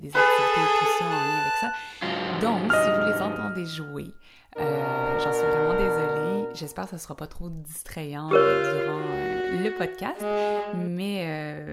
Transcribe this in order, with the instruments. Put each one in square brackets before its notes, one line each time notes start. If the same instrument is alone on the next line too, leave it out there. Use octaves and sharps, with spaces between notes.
[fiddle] G#4 [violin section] A4 [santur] B4
[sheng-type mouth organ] A5 F#6
[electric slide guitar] G#2 F#3 F4
[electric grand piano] D#5 F6
[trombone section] B2 D4 A#4
[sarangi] F4 [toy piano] G4 A#4 C#5
[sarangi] F#4
G#3